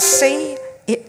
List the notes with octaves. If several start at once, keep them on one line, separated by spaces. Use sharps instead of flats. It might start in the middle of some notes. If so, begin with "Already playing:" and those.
Already playing: F4 G4
C5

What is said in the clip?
see, it